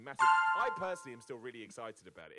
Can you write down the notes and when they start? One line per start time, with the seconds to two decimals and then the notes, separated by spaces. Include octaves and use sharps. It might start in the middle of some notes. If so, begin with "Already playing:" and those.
0.19 A5 C6 F6